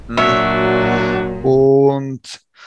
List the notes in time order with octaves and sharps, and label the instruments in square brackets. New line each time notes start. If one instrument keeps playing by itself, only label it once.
[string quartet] A#2 [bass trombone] F#3 [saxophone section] D4 D#4 F#4 [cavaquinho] C#5 E5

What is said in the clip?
Mhm. Und